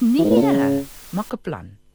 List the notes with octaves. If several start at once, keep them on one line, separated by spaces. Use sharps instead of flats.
E3
G#2
A2
A#2
C#3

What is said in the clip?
Nee, maak 'n plan.